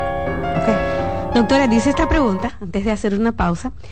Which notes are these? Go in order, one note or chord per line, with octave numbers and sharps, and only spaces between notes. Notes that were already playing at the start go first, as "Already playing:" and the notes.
Already playing: C2 C3 E3 C#5 F5 G5
C#2 C3 E3 C#5
F5
E5
C#5
E5
G2 F3 G5
G#5
A#5
G2 F3 G#5
C#5
A#5
C6
A#5
C6
A#5